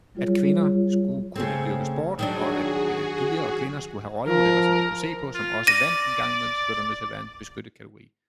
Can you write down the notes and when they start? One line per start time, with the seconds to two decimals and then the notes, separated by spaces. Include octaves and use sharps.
0.15 F#3 G3 F4 G#4 C#5
1.36 C#3 A3 C4
2.19 D#3 F#3 D4 F#4 G#4
4.28 F3 A#4
5.34 F4
5.67 D5 A#6 D#7